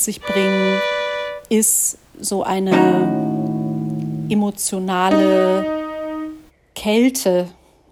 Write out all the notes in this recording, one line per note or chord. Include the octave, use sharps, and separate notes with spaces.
B4 D5
D#2 A2 C#4 D#4 F#4 A#5
D#4